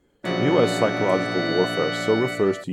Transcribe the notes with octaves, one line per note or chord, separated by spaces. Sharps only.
A#1 C#3 F3 F#3 D5 E5 F#5